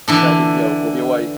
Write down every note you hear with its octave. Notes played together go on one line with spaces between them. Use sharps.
D3 E3 D4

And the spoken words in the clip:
Theo tìm hiểu của VOA,